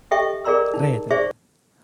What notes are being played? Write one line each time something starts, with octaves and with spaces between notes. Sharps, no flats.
G4 A4 D#5 E5 G5 C#6
G#4 A#4 D5 A#5 C6 E6
D#4
G#4 C5 D5 E5 C#6